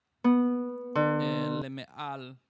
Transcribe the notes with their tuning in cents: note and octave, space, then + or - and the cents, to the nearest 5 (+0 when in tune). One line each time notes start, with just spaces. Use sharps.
B3 -10
D3 +40